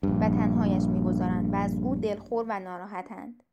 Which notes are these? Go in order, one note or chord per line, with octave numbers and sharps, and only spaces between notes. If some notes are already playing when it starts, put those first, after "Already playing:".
A#1 G2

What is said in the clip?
و تنهایش می‌گذارند و از او دلخور و ناراحتند.